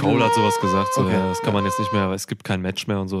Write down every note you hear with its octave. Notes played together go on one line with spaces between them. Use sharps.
A#4
C5
A#4
C5